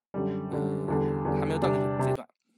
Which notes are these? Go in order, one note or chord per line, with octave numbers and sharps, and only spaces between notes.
F#2 D3 G3
F#2 D3 G3
E2 D3 G3
E2 D3 G3
C3 G3 D4
C3